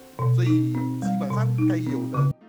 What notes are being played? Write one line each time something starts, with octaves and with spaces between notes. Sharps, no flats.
B2
D#4
C4
G3
B2
D#4
C4
C#3